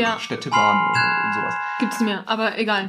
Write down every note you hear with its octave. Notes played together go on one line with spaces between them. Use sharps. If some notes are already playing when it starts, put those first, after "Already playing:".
D6 C#7
G#5 B5 C6 F6 C7 F7
F#6 G#6 E7 F7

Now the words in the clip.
Ja. Städtebahn und, und sowas. Gibt's mehr, aber egal.